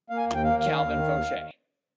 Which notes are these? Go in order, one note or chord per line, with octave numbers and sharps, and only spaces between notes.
A#3 F5
G#5
D#2
G5
A#3 F5
D#3 F5
D#2
D#3
D#2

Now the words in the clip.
Calvin Faucher.